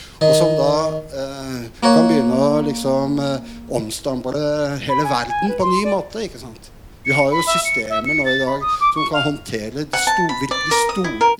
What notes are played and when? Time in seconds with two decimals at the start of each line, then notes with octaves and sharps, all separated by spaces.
0.21 D#3 D#5
1.83 A#3 A#4 C#5 F#5
4.89 B5
5.04 G#5
5.29 G#5
5.48 B4
5.61 C6
5.84 D5
7.05 C#7
7.31 B5
7.47 E5
7.65 C#7
7.89 E5
8.06 C#7
8.25 A6
8.47 B5
8.61 D#6
8.80 D6
8.96 C#6
9.13 F5
9.93 F#5
10.07 A5
10.29 B5
10.51 D5
10.71 A#4
10.89 D#6
11.04 E4
11.21 A#4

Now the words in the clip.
Og som da eh, kan begynne å liksom eh, omstample hele verden på en ny måte. ikke sant? Vi har jo systemer nå i dag som kan håndtere de sto, virkelig store